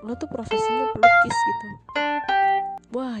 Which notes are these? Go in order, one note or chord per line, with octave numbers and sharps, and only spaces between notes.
A4
F5
A#5
D4
G4